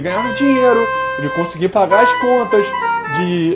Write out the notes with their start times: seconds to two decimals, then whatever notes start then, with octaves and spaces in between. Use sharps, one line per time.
0.10 C6
0.17 B5
0.24 C5 C6
1.91 B4 B5
2.13 B5
2.21 C5 C6
2.51 C5 C6
2.64 C6
2.73 B5
2.81 A#4 A#5
3.04 A4 A5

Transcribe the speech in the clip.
ganhar dinheiro, de conseguir pagar as contas, de,